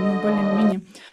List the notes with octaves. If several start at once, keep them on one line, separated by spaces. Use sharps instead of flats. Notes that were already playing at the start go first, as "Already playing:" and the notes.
Already playing: D3 D#5
D#2
F3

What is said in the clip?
но более-менее